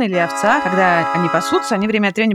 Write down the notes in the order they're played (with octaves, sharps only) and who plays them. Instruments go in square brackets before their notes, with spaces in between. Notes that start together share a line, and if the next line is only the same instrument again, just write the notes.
[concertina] C#4 E4 G#4 B5 D#6 E6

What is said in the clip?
или овца, когда они пасутся, они время от времени